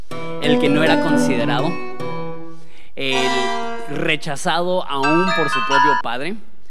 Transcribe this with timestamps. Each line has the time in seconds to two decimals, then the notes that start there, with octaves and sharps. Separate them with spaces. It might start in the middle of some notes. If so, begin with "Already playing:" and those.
0.11 E3
0.44 B3
0.65 G3
0.86 D4
1.08 E2
1.40 D3
1.59 F#4
2.00 E3
3.12 A#3 G4 B5
5.03 A#5 D6 E6 G6 E7
5.27 E5 D#6 G#6 A6 D7
5.52 C6 F#6 E7 G7
5.71 A#5 B5 F6 F#6 G#6 A6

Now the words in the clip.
el que no era considerado, el rechazado aún por su propio padre,